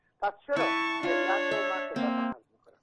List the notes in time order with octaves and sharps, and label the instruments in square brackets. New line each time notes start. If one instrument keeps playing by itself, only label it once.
[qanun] E4 B4 [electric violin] A5 C#6
[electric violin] D4 C#5 [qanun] F4
[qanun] E5
[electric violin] A#3 [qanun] C4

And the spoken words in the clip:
پس چرا؟ علت رو من خدمتتون عرض می‌کنم.